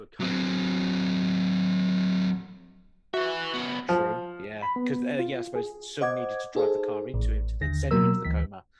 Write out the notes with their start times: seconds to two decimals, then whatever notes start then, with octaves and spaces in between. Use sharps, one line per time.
0.20 F#3 C4
3.14 F#4 B4 E5
3.54 C#3 B3
3.89 F3
4.62 B5
4.76 B3
5.19 F4
5.55 G#4
6.01 C5 D#5 F#5 D6 G#6
6.55 D#4 G#4 A4 C5
7.14 A1 A2
7.61 D#2 D3 A#6
7.91 B2 F#3 A#3 A#4 E6
8.25 D2 E3 B6